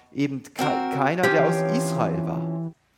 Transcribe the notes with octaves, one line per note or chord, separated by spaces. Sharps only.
C4 F#4 A#4
F3 C4 C#4 G4
E3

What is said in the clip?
eben keiner, der aus Israel war.